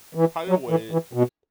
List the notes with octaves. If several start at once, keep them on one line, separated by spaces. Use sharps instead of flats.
E3
F#3
E3
E3
B2